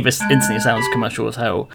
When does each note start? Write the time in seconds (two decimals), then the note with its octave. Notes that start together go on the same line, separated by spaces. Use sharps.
0.20 G#3 A5 F#6 G#6 D7
0.76 G4 A5 B5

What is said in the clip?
this instantly sounds commercial as hell.